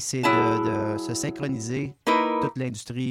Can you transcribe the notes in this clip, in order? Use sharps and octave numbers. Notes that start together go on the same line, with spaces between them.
F#3 E4 G#4 A5
A#3 D#4 E4 A#4 B4